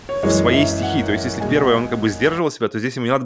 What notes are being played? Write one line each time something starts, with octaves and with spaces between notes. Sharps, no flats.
C#5
F#2 E3 G#3 C#5
E5
F#5
B2 G#3 G#5
F#5